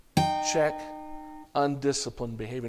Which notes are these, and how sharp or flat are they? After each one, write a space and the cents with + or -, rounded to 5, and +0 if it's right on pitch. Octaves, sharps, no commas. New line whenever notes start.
D#4 -30 G5 +0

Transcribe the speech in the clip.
check undisciplined behavior.